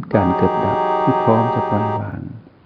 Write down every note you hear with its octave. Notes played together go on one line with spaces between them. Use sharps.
F#3 D#4 G4 G#4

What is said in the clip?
การเกิดดับที่พร้อมจะปล่อยวาง